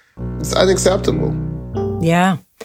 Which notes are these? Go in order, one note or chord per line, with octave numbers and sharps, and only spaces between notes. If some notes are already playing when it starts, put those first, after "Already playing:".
B1
D#3
G2 A3 G4